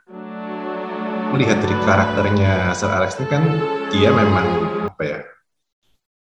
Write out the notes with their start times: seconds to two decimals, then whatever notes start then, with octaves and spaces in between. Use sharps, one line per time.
0.10 F#3 A3 D4
1.65 B4
2.41 B4
2.80 B4
3.18 F3 G#3 C#4 A4
3.95 G#4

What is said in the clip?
melihat dari karakternya Sir Alex ini kan dia memang apa ya